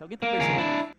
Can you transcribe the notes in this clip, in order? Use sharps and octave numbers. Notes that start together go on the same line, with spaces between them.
A#3
D#2 C#3 F3 G#4 A#4 C#5
D4 E4